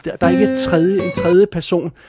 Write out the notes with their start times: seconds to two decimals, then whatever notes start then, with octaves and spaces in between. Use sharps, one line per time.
0.23 C4
0.99 C#5
1.17 B4